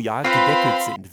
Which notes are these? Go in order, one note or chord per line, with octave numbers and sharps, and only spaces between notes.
C4 F4 B4 C5 F5 B5 C6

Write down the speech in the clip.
Jahr gedeckelt sind.